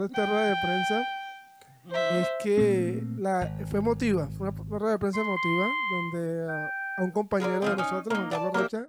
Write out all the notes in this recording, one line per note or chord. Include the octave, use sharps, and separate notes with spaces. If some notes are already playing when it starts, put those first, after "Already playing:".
G5
C5 E5
A#2 A3 A#3 C4
G#1
C6
C6
G5
G#4 A#4 B4 D5
F3 A3 C4
C#4 D#4
A#3 D#4
D5 G5 A5
A#3 G4 A#4 E5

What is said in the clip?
de esta rueda de prensa es que la, fue emotiva, fue una, una rueda de prensa emotiva donde a, a un compañero de nosotros, Juan Carlos Rocha,